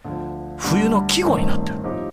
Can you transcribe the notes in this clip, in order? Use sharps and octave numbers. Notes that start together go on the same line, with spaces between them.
D2 D3 F3
D2 D3 G3
A1 G2 D#3 A3 C4
A2 F3 C4 D#4 G4